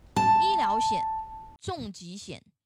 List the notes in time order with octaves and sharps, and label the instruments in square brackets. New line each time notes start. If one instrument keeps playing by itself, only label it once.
[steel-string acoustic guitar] A5